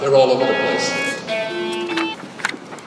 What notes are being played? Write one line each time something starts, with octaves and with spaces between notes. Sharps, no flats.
C#4
A3 E5
F4
E4 A4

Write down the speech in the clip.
They're all over the place.